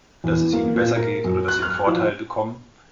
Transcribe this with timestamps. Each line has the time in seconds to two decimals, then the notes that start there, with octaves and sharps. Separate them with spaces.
0.24 E2
0.53 A#3
0.75 A#2
0.96 A#4
1.24 F#2
1.48 F#6
1.62 F6
1.87 F3